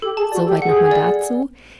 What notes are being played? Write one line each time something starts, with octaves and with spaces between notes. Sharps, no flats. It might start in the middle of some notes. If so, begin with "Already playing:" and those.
G4 A4
G#4 A5
F#4 D5
G4 A4
G#4 F#5
A4
D5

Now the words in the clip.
Soweit nochmal dazu.